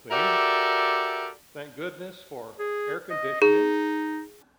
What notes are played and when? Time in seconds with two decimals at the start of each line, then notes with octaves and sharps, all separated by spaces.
0.11 F#4 G4 A4 A#4 D5 E5
2.59 G#4
3.10 D#5
3.42 D#4 G#4